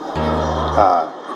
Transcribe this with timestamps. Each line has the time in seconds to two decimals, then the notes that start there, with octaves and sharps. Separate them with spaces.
0.15 D#2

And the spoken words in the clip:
啊，